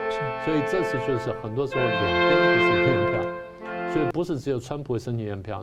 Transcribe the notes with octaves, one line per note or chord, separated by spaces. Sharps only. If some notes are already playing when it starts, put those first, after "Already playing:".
Already playing: A3 C4 A4
F3 A3 F4 C5
F3 A3 C4 F4